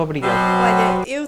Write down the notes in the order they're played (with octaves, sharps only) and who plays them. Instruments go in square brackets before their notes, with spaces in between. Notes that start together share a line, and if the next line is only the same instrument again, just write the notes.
[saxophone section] B2 C4 G4 [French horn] F#3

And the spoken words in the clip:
obrigado. Olha, eu